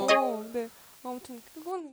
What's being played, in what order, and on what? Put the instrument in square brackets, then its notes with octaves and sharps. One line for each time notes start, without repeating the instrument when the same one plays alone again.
[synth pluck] G#4 C#5 D#5 D#6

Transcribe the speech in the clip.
어, 근데, 아무튼, 그건